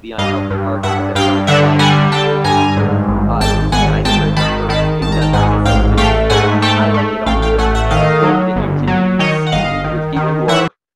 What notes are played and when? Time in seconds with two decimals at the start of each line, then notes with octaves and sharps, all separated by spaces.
0.18 G2 D#5 F5
0.50 G2
0.83 G2 E5 F#5
1.15 G2 F5 G5
1.47 D3 E5 F#5
1.79 G3 F#5 G#5
2.12 D3 G5 A5
2.44 G2 G#5 A#5
2.77 G#2
3.08 G#1
3.41 G#1 G5 A5
3.72 G#1 F#5 G#5
4.05 G#1 G5 A5
4.37 D#3 A5 B5
4.69 D#3 A5 B5
5.01 G#1 A5
5.12 A#5
5.21 G5 A5
5.33 G#2 F#5 G#5
5.65 A1 F5 G5
5.97 A3 F5 G5
6.30 G#2 F#5 G#5
6.62 A3 G5 A5
6.94 A3
7.26 A1 F5 G5
7.42 F5 G5
7.58 A3 F#5 G#5
7.75 E5 F#5
7.91 D#3 D#5 F5
8.23 F#3
8.56 G1
8.87 F#3
9.19 D#3 C#5 D#5
9.47 F#5
9.52 G1 D#5 F5
9.84 D#3
10.16 D#3
10.48 E3 E5 F#5